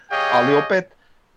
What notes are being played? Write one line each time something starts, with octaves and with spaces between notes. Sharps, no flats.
G4 G#4 C#5 D#5 F5 G5